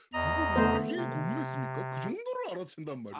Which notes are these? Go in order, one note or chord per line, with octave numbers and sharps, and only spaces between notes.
E2 D#5 A#5
A3 B3 C5
C3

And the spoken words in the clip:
구글 무슨 외계인 고문했습니까? 그 정도를 알아챈단 말이야?